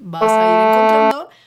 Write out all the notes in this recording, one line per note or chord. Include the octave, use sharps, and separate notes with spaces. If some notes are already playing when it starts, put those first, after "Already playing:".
A3